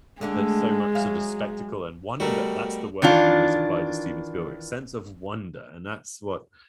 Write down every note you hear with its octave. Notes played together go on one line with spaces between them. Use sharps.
D3 G#3 A3 D4
F#3 E5 F5
B2 G3 A3 F#4 A#4
D#3 E3 D4 F4